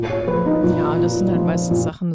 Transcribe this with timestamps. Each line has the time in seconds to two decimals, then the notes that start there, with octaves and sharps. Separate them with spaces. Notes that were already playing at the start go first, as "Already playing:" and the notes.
Already playing: A#2
0.10 C#5
0.27 F3 B4
0.46 D#4
0.63 A#2
0.98 A#2
1.35 F3
1.71 A#2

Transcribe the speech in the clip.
behalten. Ja, und das sind halt meistens Sachen,